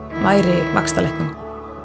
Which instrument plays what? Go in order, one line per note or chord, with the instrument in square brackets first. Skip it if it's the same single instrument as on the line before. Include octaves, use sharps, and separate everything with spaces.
[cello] D#3 E4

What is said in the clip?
væri vakstalækkun.